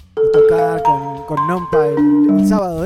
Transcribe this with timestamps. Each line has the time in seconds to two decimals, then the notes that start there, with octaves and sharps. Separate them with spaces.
0.17 A4
0.34 A4
0.58 F5
0.85 A#5
1.37 C6
1.73 A#4
1.97 D4
2.29 G3